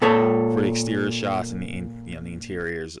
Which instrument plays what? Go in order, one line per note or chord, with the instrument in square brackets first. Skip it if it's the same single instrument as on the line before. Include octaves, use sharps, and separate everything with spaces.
[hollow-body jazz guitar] A#2 A4 C#5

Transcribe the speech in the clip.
for the exterior shots and the in, you know the interiors.